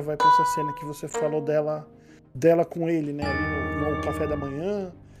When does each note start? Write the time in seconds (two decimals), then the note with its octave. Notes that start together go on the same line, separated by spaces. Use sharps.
0.20 B4
1.14 A#3
3.22 E2 G2 D#3 C#5 G#5 D6 A6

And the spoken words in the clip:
vai para essa cena que você falou dela dela com ele, né? Ali no, no café da manhã.